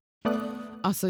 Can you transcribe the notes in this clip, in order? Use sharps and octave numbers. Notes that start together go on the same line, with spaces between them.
A3 B3 D5 D#6 F#6